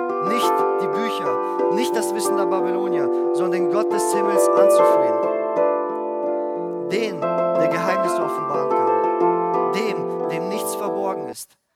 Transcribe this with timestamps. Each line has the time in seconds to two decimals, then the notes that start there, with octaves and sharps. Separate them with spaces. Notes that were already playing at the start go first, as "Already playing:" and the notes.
Already playing: B3 F4
0.09 G4
0.26 D4 F4 G4
0.42 F4 A4
0.59 B3 G4
0.92 D4 F4 G4
1.26 G3 G4 B4
1.58 D4 F4 G4 B4
1.92 G3
2.25 D4 F4 G4
2.59 B3
2.91 D4 F4
3.24 B3
3.58 D4 F4
3.90 A3 F4 A4
4.13 G4 B4
4.23 E4
4.35 B4 D5
4.56 A3 B4 D5
4.79 A4 C5
4.90 E4
5.22 A3 C5 E5
5.56 D4 F4 B4 D5
5.89 A3
6.22 D4 F4
6.56 F3
6.89 A3 C4 E4
7.21 F3 C5 E5
7.38 C5 E5
7.55 A3 C4 E4 C5 E5
7.71 C5 E5
7.88 A3 C5 E5
8.04 F4
8.21 E4 G4
8.38 G4
8.54 A3 G4 B4
8.70 F4 A4
8.87 E4 A4 C5
9.04 F4 A4
9.20 F3 F4 A4
9.54 B3 E4 G4 B4
9.87 F3
10.19 B3 E4
10.52 G3
10.86 B3 E4